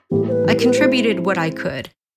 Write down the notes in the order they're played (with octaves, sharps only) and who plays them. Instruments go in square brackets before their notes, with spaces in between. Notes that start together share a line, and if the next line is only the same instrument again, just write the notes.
[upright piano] A2 E3 G3 A#3 [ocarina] G4
[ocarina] C5
B4
[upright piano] A2 E3 G3 C4
[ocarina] A#4
B4
[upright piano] G#3 C4 E4 [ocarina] C5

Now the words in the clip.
I contributed what I could.